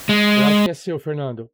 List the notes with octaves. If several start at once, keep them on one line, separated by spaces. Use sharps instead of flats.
G#3